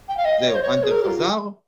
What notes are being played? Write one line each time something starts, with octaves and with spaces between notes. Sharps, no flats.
G5
F5
D#5
D#5
C#5
C5
C#5
G#4
A#4
G4
F4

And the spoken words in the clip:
זהו, אנטר חזר,